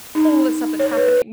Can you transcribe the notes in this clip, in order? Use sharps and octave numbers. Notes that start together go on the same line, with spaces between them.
D#4
C#5
B4